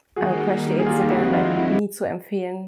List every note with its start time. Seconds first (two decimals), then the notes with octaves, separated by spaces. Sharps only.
0.16 D#3 G3 A#3 D#4 F#4 G#4
0.79 G#4
0.86 F4 G4
0.99 G4
1.10 D3 F3 G#3 C4 E4 F#4
1.33 D#4 F4
1.56 E4 F#4